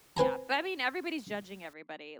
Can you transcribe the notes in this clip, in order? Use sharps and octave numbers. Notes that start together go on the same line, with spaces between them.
C4 B4 G#5 A#5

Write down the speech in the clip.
Yeah, but I mean, everybody's judging everybody.